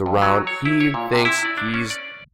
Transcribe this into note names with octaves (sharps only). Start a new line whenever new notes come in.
F2
F#3
C#5
E4
C#5
A#2
C3
E4
D5
D4
C#4
D5